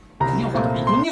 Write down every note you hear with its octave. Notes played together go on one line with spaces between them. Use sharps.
C2 A#5
A#2 A3 C4
C6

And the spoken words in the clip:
niet on top of, ik wil niet